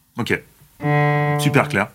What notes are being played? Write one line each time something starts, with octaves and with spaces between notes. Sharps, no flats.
D3